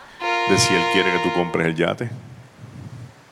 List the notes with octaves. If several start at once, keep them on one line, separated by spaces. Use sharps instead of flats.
F4 A#4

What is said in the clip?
De si Él quiere que tú compres el yate.